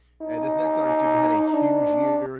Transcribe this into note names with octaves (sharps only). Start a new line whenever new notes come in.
D#4
D4